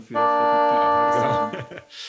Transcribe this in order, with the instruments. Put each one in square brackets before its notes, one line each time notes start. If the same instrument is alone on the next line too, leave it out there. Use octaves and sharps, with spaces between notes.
[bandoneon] A#3 D4 D5